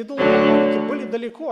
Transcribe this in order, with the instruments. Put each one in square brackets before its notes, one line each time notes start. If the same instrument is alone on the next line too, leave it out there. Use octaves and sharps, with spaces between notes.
[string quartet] D2 D3 F#3